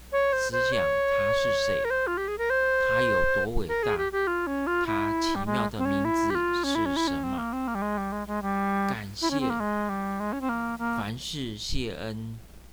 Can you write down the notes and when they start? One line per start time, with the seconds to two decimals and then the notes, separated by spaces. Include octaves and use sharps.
0.12 C#5
0.33 C5
0.52 C5
0.72 C#5
1.85 A#4
1.90 C5
2.07 F4
2.17 G4
2.28 G#4
2.38 A#4
2.50 C5
3.68 A#4
3.83 G#4
3.98 G4
4.12 G4
4.27 F4
4.47 C#4
4.67 F4
4.86 E4
5.35 G3
5.46 G#3
5.78 C4
5.85 C#4
6.05 E4
6.30 G4
6.35 F4
6.64 C#4
6.75 E4
6.86 C#4
6.96 E4
7.07 C#4
7.23 C4
7.38 A#3
7.53 C4
7.68 A#3
7.75 G3
7.82 G#3
7.97 G3
8.12 G#3
8.27 G#3
8.42 G3
9.21 E4
9.31 C#4
9.41 C4
9.50 A#3
9.60 G#3
9.89 G3
10.20 G#3
10.33 C#4
10.41 C4
10.49 A#3
10.79 A#3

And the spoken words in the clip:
思想他是谁，他有多伟大，他奇妙的名字是什么？感谢。凡事谢恩，